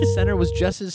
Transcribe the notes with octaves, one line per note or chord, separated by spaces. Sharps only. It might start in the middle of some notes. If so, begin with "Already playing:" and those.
Already playing: G2 A#4
D2